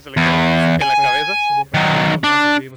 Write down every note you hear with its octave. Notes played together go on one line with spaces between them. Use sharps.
E2
G#5
D#3 F#3
D4